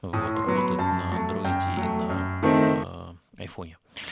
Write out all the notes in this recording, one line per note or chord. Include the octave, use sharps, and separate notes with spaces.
A2 D#6
C6
F#3 B3
B5
F#2 A5
F#3 A3 A5
F#2 G5
F#3 A3
F#2
D#3 A3 C4 D#4